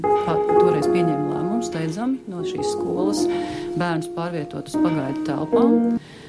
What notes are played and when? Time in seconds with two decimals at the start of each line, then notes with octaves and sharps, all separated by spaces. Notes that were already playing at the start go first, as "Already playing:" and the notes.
0.04 G#4
0.30 G#4
0.49 G#4
0.56 F#4
0.82 F4
2.39 F#4
2.58 G#4
2.78 F4
2.97 D#4
3.12 D#4
3.17 F4
4.74 D#4
5.52 A#3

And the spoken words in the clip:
pat, toreiz pieņēmu lēmumu steidzami no šīs skolas bērnus pārvietot uz pagaidu telpām. Uh,